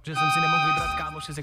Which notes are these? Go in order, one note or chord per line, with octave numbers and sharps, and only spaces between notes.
G5 D#6